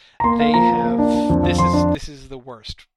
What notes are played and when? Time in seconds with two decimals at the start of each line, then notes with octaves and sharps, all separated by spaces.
0.20 A#5
0.24 A#3 C6
0.39 A#3 F5
0.54 F3 A#5
0.70 A#3
0.84 A#3
0.99 D4
1.14 D4
1.30 F2
1.43 F2
1.58 F2 C6
1.73 D4